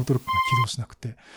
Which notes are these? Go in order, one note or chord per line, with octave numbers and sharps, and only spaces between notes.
C6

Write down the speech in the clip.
クが起動しなくて、